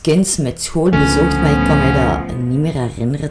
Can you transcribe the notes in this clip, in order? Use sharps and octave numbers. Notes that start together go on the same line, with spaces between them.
C#2 A2 D3 F3 A3 B3 C#4